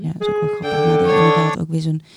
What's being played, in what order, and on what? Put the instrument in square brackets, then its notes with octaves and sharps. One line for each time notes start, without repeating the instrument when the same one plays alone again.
[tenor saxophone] G#4
[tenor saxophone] D3 [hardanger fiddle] G5
[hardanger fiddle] D4 C#5